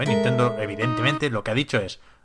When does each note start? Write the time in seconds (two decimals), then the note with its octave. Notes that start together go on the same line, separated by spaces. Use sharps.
0.06 G#3 A4 A#4 E5
0.82 D#4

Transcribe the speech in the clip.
¿eh? Nintendo, evidentemente, lo que ha dicho es